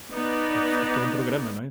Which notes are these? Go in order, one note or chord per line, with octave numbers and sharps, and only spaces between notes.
B3 D#4 D5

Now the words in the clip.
é, é, todo um programa, não é?